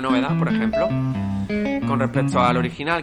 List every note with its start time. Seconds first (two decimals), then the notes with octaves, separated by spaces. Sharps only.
0.10 C4
0.29 E3
0.50 A3
0.73 E5
0.90 C3
1.15 G2
1.50 G#3
1.65 C#4
1.82 A#2
2.15 C#3
2.32 F#2
2.48 E2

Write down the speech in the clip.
novedad, por ejemplo. Con respecto al original,